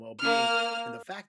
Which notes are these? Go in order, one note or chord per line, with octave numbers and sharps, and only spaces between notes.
A#3 F6